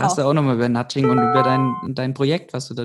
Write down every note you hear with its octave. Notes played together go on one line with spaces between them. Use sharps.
A4
F#5
C6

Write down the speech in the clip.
Da hast du auch nochmal über Nudging und über dein, dein Projekt, was du da